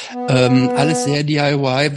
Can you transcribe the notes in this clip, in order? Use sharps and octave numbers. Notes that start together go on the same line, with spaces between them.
B3
B3